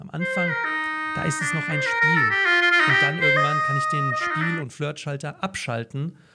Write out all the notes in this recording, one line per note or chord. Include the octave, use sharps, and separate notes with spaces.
C5
C5
A#4
D#4
D4
C5
A#4
A#4
A4
G4
F4
F4
F4
D#4
G4
C5
D#5
D#5
F4
D#4
D4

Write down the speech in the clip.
Am Anfang, da ist es noch ein Spiel. Und dann irgendwann kann ich den Spiel- und Flirtschalter abschalten